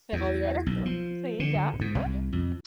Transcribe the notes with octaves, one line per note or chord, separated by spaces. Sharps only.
E2
B1
F3
D3
G#2
C2
F2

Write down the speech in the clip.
Se jodió Eres esto. Sí, ya. Ya.